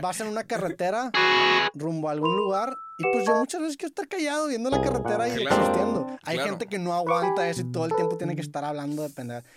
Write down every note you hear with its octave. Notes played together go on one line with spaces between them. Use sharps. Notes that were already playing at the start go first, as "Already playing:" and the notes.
F#4 G#4 B4
A#4 B5 C6 F7
E6
G4 B4 F#5 D6 C#7 E7
A#4 D#5 A5 C#6 G#6
C2 G#4
A#2 F#5
F2 F3 G#3 A#3 C4 D4 G4
B4 C#6 D6
G4 G#5 B5
B2
A4 B4
D3